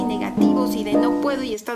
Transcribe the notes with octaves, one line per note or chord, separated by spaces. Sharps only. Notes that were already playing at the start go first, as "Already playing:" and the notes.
Already playing: G3 B3 D#4
G#3 D4 F4
D4 F4 B4 D#5